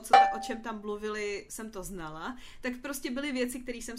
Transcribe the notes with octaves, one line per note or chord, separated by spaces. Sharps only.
D5 G5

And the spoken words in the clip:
co ta, o čem tam mluvili, jsem to znala, tak prostě byly věci, které jsem